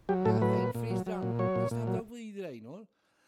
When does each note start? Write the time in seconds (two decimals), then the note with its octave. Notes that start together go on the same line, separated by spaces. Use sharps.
0.09 F#3 G4
0.25 A2 A4
0.41 F#3 B4
0.57 A#2
0.75 A#2
0.90 F#3
1.06 F#3
1.23 A#2
1.39 F#3 C#5
1.56 A#2
1.71 A#2
1.87 F#3